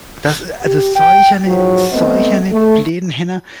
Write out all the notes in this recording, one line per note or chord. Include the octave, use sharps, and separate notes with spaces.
G4
G5
G#2 F3 F#3
A3 B3 C4 C5 D#5
A3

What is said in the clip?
das, also solch eine, solch eine Blädenhenne.